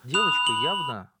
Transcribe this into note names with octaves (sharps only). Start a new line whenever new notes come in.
B5 D#6 F#6 F7
F#7